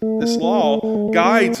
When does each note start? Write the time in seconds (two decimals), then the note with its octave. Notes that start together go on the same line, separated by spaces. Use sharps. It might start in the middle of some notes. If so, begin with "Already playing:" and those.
0.02 A3
0.22 A#3
0.42 A#3
0.63 A3
0.83 A3
0.95 G#3
1.08 A3
1.24 A#3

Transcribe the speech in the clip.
This law guides